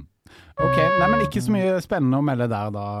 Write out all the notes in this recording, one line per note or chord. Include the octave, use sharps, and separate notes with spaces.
C2 C3 C#5
D2
B2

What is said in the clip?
Ok, nei, men ikke så mye spennende å melde der da,